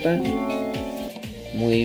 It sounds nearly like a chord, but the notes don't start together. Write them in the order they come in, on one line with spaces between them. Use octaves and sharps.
C4 F#4 A3 C#4 A4